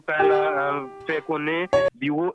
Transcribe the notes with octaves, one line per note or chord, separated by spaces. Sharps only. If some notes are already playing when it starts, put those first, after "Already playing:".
G4
C#5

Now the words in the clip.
Kala a fait connaître bureau